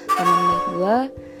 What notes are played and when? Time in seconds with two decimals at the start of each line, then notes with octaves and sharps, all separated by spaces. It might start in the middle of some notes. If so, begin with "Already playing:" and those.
0.09 D6
0.17 F#5
0.24 C#6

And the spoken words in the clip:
teman baik gue